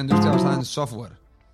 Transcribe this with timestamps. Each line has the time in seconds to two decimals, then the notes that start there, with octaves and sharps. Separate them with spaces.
0.11 G#2 F3 G#3
0.32 F#3 E4